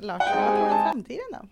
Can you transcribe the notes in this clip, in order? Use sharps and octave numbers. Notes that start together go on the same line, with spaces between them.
F#5
G#3 C4 D#4 G4 G5
G#5
G#5
A5